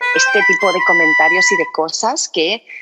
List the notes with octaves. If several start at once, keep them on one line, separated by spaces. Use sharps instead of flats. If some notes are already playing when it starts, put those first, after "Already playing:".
B4
C5
G5
B5
C6
B5